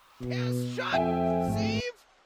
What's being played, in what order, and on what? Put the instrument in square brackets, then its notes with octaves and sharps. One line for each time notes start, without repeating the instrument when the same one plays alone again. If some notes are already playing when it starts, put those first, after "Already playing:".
[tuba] B2
[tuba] F2 [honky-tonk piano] E5 G5 G#5
[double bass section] G#1 A3